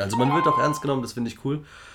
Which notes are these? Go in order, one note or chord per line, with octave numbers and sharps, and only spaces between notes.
A#5
F#5
G#5
C6